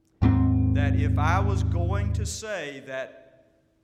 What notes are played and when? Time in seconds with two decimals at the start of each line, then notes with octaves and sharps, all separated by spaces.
0.22 D#2 G#2 B3 C4